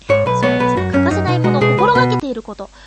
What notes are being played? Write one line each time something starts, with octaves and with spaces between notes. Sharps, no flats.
G#2 C#5
B1 B4
B3 C#5
B1 B4
F#2 F#4
F#2 C#4
F#2 D#4
B2 D#4
G#3 F#4
B2 G#4
C#2 B4
B2